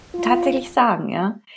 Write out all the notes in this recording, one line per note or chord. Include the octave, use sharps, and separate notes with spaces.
F4